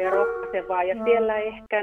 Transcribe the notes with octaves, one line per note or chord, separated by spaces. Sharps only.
F#4
A#4
A#3
A3